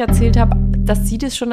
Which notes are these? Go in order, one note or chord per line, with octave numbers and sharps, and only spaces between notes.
E1 G3